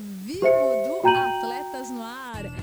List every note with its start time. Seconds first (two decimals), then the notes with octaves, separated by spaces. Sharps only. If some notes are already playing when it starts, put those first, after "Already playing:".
0.42 G4 C5 E5 C#7
1.03 F#4 G5 A#5 G6 D#7 F#7